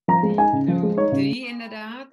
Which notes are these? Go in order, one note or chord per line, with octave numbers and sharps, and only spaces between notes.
F3 A#5
G#3
D#4 G#5
C#3
F3
G#3
D#4 C#5
C#3